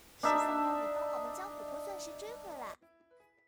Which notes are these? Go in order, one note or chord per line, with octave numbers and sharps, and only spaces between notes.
D4 D#4 E5